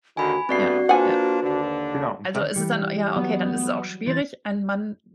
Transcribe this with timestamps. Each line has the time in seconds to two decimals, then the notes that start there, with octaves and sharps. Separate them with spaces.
0.17 D#2 D3 D#3 F#4 G#5 B5
0.49 G2 A3 B3 C4 F#4 D5 C7
0.89 A#3 D4 F4 B4 C5 F#5 G#5
1.43 D#2 D3 D4
2.54 E3 G3 C#7
3.16 F#3 B3
4.06 E3 C5 A6 A#6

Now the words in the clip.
Ja, ja. Genau. Also ist es dann, ja, okay, dann ist es auch schwierig, einen Mann